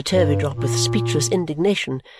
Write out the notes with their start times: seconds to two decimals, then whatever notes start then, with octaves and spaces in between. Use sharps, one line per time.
0.12 G2
0.54 A#2